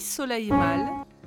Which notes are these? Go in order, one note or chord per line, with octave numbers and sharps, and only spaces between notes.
C#4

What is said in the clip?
soleils mâles,